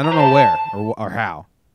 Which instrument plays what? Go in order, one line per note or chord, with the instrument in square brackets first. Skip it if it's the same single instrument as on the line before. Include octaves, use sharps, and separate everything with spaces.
[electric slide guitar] A#5
C5
A5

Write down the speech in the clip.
I don't know where or or how.